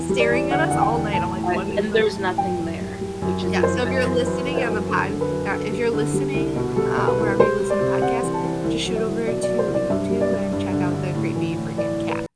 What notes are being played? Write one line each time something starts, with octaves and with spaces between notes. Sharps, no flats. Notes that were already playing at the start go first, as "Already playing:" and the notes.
Already playing: E2
G3
D5
E2
D3 F#5
E2 F#5
G5
E2
A2 A5
A2
G3
G3
G3
A2
F#2 G5
F#2
G3
G3
F#2
F#2
F#2 C5
F#2
E3
F#2 B4
E3
C5
F#2
D3 A4
D3
B4
F#2
D3 A4
G3
D3
G3
C2
B2
G3 A4
B2
B4
C2
G3 C5
G3
D5
C3
C3 F#5
E3
A5
E3
C2
F#3
E5
C2
B2 D5
D5
F#3
C5
C2
D5
G2 E5
G3
D5
G3
G2
D3
D3
A2
E3
A2
E3 D5
A2
B4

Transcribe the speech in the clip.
staring at us all night. I'm like, I- what is and it? there's nothing there, which is yeah. even So if you're listening on the pod, uh, if you're listening uh, wherever you listen to podcasts, just shoot over to YouTube and check out the creepy freaking cat